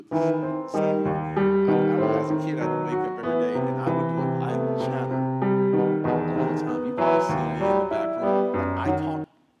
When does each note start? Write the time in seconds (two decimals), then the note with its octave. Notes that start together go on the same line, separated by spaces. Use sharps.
0.12 D#3 E3
0.43 C4
0.74 D#3 G3
1.05 D#2
1.37 G3
1.67 B2 D#3
1.98 A2 C4
2.30 D#3
2.61 B2 F#3
2.92 F#4
3.23 E3 B3
3.55 C3
3.86 E3
4.17 C3
4.48 A3 B3
4.80 C3
5.11 C3
5.42 G3
5.73 B2 D#3
6.04 E2 B2
6.35 C3 D#3
6.67 B3
6.98 E3 F#3
7.29 D#2
7.60 F#3 G3
7.91 E4
8.22 G3 B3
8.54 F#2
8.85 D#3 F#3